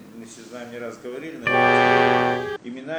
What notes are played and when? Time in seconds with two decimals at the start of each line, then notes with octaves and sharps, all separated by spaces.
1.47 B2 G4 G#4 C#5 D5 G5